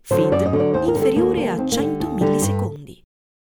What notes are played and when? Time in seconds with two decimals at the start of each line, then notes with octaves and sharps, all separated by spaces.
0.11 D3 F#3 C5
0.32 F#2 D5
0.46 D#5
0.53 D3 F#3
0.60 D5
0.74 D#2 C5
0.88 A#4
0.95 D3 G3
1.02 A4
1.16 D#2 A#3
1.37 D3 G3 A#3
1.58 D#2 C4
1.72 A#3
1.79 D3 G3
2.00 D#2
2.21 D3 G3
2.42 G2